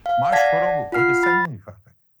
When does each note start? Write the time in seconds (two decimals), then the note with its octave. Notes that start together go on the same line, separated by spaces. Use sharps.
0.06 F5
0.32 D5 F#5 A5 G#6 A#6 B6
0.92 F4 F#5 F6 C7
1.23 B5 A6